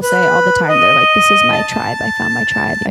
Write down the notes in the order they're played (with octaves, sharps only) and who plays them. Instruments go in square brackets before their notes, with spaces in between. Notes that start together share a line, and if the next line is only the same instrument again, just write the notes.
[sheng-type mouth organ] B4
D#5
A5